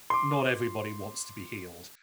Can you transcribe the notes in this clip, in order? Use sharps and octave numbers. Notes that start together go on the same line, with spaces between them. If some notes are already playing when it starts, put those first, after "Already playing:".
C6 D6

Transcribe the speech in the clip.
Not everybody wants to be healed.